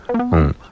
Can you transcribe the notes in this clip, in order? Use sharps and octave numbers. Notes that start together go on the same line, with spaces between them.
B3
A#3
B3